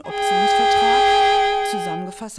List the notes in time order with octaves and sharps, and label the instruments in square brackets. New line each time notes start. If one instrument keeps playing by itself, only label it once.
[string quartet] G#4 G5